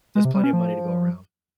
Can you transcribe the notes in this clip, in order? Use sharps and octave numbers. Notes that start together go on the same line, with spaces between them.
G#3
C3
G3
C#4
F3